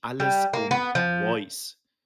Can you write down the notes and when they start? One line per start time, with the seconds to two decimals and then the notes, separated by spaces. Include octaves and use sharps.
0.20 G3
0.53 A#3
0.71 B3
0.95 F3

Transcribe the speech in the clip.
alles um Voice.